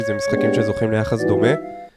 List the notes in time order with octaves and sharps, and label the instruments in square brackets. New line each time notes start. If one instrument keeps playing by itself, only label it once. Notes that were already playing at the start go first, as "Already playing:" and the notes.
Already playing: [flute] C#5
[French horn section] G#3 B3 D4 G4
[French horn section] E3 G3 B3 D#4 F#4 [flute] D5
[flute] F5
E5
F5